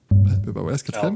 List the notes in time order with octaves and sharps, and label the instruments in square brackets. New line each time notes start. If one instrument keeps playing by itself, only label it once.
[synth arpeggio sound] G2